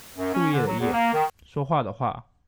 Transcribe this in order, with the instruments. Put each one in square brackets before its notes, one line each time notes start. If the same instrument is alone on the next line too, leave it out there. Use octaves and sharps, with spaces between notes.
[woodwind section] F#2
C#4
D3
F#3
E2
A#3
D#3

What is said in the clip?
树叶的叶，说话的话，